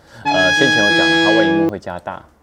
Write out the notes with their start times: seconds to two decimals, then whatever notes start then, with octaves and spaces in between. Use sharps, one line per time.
0.25 D3 G#5
0.57 D#3
0.90 E3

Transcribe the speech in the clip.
呃，先前有讲了，它外萤幕会加大，